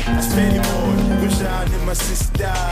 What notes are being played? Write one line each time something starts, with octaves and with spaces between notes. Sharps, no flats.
A#2 G5
G3
A#2
G3
F#2 G5